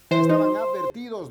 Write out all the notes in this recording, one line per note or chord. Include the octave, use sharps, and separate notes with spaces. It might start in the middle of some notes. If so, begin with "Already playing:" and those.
E3 C5
D#4